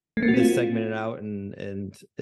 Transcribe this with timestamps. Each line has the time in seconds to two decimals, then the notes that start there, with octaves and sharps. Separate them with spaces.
0.17 A3
0.23 A#3
0.28 F#4
0.34 C4
0.39 F4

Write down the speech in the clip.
this segmented out and and